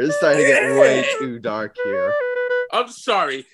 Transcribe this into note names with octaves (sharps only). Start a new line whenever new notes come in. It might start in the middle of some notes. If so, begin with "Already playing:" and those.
D5
C#5
B4
C#5
D5
C#5
C#5
A4
B4
C#5
D5
B4
B4
B4